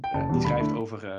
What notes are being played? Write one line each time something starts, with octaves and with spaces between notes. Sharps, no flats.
G5
F#1 A5
E2 B2 G3
D2 B5
D3 A3 E4